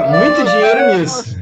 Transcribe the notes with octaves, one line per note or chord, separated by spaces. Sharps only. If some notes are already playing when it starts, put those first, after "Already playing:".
Already playing: E5
D5
D5 F5
E5 G5
C#5 F#5